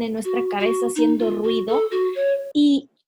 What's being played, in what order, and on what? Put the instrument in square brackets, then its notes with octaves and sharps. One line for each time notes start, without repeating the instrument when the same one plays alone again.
[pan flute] F#4
F#4
D#4
F4
F#4
A4
F#4
C#5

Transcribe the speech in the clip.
en nuestra cabeza haciendo ruido. Y,